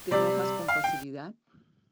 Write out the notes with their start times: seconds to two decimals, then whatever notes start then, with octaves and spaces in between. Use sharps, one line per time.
0.11 C3 G3 D5
0.68 F5
0.84 G5